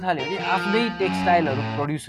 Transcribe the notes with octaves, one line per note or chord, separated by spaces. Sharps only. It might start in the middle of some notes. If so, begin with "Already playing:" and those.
A#4
F3
F#2
A2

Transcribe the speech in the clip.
थाल्यो भने आफ्नै टेक्सटाइलहरू प्रड्युस